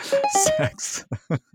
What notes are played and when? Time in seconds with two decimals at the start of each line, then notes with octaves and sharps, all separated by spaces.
0.12 C#5
0.24 G#5
0.35 G4
0.46 D#5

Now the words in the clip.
sex.